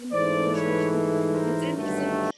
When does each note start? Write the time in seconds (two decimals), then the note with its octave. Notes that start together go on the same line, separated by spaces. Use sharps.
0.12 G#2 E3 A3 C5 D5
0.52 B4 C#5
1.33 A#4 C5
1.75 G1 G2 D#3 F#3 A3